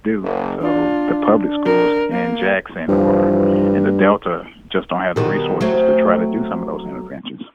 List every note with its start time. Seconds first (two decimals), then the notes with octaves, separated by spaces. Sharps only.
0.23 F#1
0.62 D4 F4
1.66 A#4
2.12 A#3
2.88 G2 E3 F3
5.16 B2 D#3 G3
5.61 F#3 A3 C4